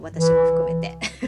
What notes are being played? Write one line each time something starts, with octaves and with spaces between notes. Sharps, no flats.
E3